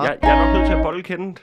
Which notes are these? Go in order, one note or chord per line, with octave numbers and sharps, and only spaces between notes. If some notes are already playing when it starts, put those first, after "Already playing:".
A1 C#4 D#4 E5 G#5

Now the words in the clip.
Jeg, jeg er nok nødt til at bolle kendt.